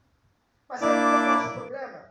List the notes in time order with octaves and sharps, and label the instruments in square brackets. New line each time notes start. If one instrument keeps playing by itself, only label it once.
[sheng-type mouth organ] A#3 D4 E4 D5 D6